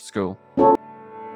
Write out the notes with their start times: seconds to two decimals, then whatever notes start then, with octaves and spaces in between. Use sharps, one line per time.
0.57 C#4 F4 A4 C#5